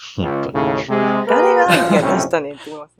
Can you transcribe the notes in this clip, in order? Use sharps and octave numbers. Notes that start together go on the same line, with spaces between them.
C#2
D#2 A2 C#3
C3 G#3
A#3 G#4 A#4 B4
A1 F#2 F3 F4
A#1 F2 A2 C3 C4 C#4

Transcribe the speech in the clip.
本当に。誰がアイデア出したねんって思います。